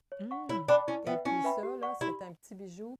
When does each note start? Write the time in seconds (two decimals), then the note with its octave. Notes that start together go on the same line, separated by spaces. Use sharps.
0.12 C#5
0.31 F#5 C#6
0.49 E4 C#5
0.68 D4 G5 B5 D6
0.88 C#4 E4
1.07 B3 B4 E5 G5
1.25 C#4 E4
1.44 B4 E5 G5 B5
1.63 G4
1.82 D5 F#5 C#6
2.01 E4 G4